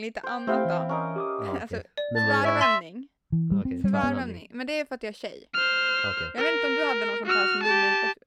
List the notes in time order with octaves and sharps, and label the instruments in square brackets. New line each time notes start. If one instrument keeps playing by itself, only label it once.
[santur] C5 G5
[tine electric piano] A3 G4 [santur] C4 E4 F5
[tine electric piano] E3
[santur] C#4 A#4 D#5
[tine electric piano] G4 D6 D#6
[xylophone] D5
[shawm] A5
[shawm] E4 [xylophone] E5 G#5 C#6
[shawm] E5 [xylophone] C6 A6 D#7
[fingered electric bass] E3
G3
C4
G3
B3
[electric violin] C5 F6
A#4
F#4 F6
G4 A5